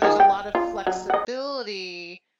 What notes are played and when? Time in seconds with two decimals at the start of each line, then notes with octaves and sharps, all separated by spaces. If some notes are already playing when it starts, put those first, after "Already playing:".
0.02 D#3 F4 G#4
0.20 G5
0.55 F4
0.87 F#3
1.10 D#5 F#5